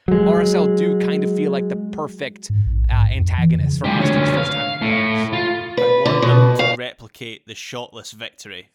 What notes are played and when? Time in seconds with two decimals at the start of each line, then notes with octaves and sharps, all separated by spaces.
0.08 F#3 G#3
2.50 G#2
2.66 A#1
2.92 G#2
3.16 F2
3.38 E3
3.60 C#3
3.84 G#3 G4
3.98 D2 C#4
4.37 F5
4.82 A2
5.33 F4
5.77 B4
6.05 D3
6.22 B2
6.59 F5